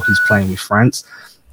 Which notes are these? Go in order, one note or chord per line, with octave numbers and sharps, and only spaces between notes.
F#6